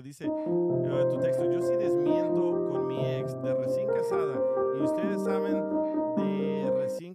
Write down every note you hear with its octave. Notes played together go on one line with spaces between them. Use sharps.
D#4
F3
C3
C5
C4
F4
C5
F4
D#4
F3
G4
G4
C3
C3
C4
C4
A#4
G4
C4
G4
D#4
G3
A#4
D#4
D#4
D#4
G3
A#4
C4